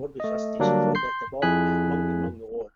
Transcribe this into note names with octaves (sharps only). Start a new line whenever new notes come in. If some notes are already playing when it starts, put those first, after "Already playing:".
A3 D#5
D3 F#3 G3 A#3 D4
C6 G6 C7
F2 E4 G#4 G#5 F#6 B6